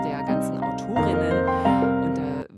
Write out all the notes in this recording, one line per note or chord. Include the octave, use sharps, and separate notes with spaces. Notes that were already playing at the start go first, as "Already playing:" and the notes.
Already playing: C3 G3 D#4 F5 A#5
A#5
C3 G3 C4 D#4 D#5 G5
F5 A#5
F2 D#3 A#3 F5 A#5
A#4 D#5
C5
G5 C6
C3 G3 C4 F5 A#5
A#4